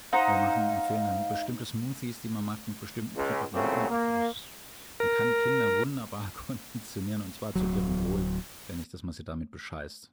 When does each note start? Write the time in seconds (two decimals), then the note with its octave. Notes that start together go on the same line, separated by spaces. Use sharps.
0.13 D#4 C5 F5 F#5 A#5
3.16 C#2
3.53 C2 A#2 C#3 F#3 A3 C4
3.89 A#3
5.00 A#4
7.55 D1 A#1 F#3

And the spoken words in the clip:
Wir machen, empfehlen dann bestimmte Smoothies, die man macht mit bestimmten Präparaten. Ist, man kann Kinder wunderbar konditionieren und zwar zu ihrem Wohl. Ist ja nicht, dass man sie damit bescheißt.